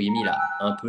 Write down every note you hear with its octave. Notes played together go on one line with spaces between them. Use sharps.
A#5
G#5
F#6
G5
E6